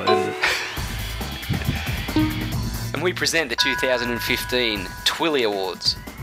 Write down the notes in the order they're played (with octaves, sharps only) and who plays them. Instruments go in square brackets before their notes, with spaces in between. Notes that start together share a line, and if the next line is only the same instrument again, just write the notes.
[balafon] F#4 A4 E5 F#5 C6
[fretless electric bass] A#2 F#3 A#3 [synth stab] D#4
[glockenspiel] B5 F#6 G#6